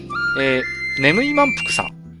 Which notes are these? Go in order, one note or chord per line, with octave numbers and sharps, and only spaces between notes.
D6
F6
A6
C7
D7
F7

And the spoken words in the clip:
えー、眠い満腹さん。